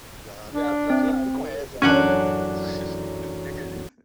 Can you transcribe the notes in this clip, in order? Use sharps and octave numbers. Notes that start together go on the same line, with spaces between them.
D4
C4
A1 F#2 C#4 D4 F#5 G#5